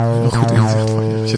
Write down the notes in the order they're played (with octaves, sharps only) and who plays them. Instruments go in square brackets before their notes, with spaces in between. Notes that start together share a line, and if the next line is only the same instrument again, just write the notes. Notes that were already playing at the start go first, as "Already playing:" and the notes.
Already playing: [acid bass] A#2
A#2
A2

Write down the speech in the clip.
Een goed inzicht van je. Als je